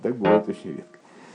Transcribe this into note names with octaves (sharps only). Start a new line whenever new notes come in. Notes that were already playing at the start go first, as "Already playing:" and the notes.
F2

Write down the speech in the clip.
Так бывает очень редко,